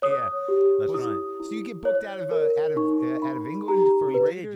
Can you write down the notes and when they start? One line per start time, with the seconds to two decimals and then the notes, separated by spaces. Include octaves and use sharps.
0.02 C#5 D#6
0.48 G4
0.94 E4 D#6
1.40 E4
1.85 C#5
2.31 A#4
2.76 D#4 C#6
3.22 D#4 B5
3.68 G4 A#5
4.14 B4